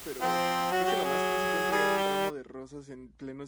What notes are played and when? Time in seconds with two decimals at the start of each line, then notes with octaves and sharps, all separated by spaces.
0.21 F3 C4
0.72 F#3 F#4
0.85 F#4
0.88 G4
1.05 G#4
1.72 G3 G#4
1.97 G4